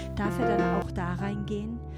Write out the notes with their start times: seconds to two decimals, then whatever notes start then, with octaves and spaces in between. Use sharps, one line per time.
0.25 F3
0.42 A#3 F4
0.59 F3